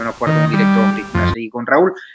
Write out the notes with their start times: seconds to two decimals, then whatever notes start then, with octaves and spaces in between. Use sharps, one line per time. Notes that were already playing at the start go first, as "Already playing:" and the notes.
0.27 D#3
0.53 G3
1.14 F2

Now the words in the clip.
menos cuarto en un directo con Cristina Seguí con Raúl.